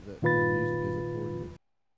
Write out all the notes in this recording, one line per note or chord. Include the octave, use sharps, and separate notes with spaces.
A#2 D#3 F4 B4 B5 A6